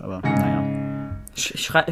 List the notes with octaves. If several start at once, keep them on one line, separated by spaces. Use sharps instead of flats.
G#2 C#3 G#5 A#6 C#7